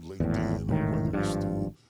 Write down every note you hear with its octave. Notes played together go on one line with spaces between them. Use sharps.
G#1 E2 A2
E1 A2 D#3
G2 F3